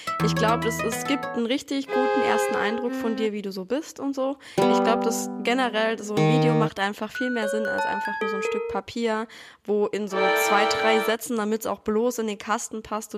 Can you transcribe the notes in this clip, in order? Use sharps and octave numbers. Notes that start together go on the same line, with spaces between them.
E5
E2
C#5
E4
B5
D#5
B3
A4
C#5
G#4 C5
C4
G3 B3
D#3
F#6
C#5
F#6
A5
G#6
A4
A#4
E4 A4 A#4 D5 G5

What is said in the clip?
ich glaube, es gibt einen richtig guten ersten Eindruck von dir, wie du so bist und so. Ich glaube, dass generell so ein Video macht einfach viel mehr Sinn als einfach nur so ein Stück Papier, wo in so zwei, drei Sätzen, damit es auch bloß in den Kasten passt, du